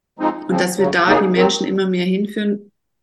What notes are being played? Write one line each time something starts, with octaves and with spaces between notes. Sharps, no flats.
F3 G#3 C4 D#4
C#3 F3 C4
F#2 C#3 F#3
C3 F#3 A#3 D#4 G#4
D#3 F#3 C4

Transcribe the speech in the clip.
Und dass wir da die Menschen immer mehr hinführen